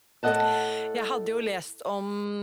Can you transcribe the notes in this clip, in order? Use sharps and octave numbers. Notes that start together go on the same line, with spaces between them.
A2 A4 A#4 D#5 F#5 A5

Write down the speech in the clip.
Jeg hadde jo lest om